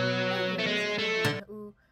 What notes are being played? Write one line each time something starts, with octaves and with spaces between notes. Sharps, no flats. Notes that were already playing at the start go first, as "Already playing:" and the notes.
Already playing: B2 F#3
A3
G#3
A3
D3